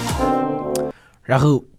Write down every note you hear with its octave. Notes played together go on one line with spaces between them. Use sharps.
B2 D3 D#3 C4
D2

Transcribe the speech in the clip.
然后